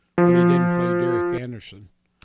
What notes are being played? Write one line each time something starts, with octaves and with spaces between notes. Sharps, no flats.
F3